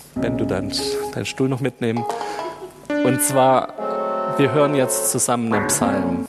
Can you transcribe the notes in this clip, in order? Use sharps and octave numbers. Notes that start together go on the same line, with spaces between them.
B1 C#3
G#4
G#5
G#4
A#3
G#3
E4
D4
F#3 G#3 A3 C4
D2 G#2 B2 C#5
C2 D3 A#3 C4 C#4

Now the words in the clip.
Ben, du deinen, deinen Stuhl noch mitnehmen. Und zwar, wir hören jetzt zusammen einen Psalm.